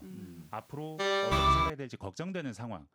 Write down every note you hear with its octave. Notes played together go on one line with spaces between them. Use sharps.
G3
C#2 E4 D6